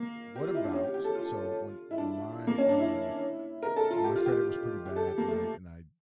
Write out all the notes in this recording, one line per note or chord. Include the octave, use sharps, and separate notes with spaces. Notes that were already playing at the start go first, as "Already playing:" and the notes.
Already playing: A#3
G4
F4
E4
D4
C#4
G4
G4
A4
F4
E4
D4
A#3
C#4
D4
E4
A#4
A4
F4
G4
F4
G4
G4
A4
G4
A#3
A3